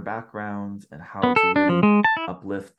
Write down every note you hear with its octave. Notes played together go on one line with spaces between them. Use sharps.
B3
A4
D4
F3
G#3
A5
E4